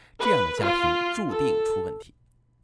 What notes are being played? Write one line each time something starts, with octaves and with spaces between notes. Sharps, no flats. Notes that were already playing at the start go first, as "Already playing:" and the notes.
B4
F4
A4